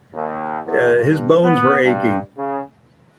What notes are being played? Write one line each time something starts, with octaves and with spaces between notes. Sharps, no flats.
D#2
E2
G2
B3
G2
C#3